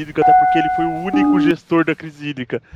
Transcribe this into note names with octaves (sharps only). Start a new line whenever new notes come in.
F#5
D4